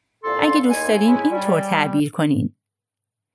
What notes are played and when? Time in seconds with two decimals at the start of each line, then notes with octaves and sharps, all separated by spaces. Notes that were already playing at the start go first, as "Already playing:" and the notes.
0.24 C2 A#2 A4 C6
0.70 D#2 G#5
1.08 G#3 C#4 E4
1.29 G3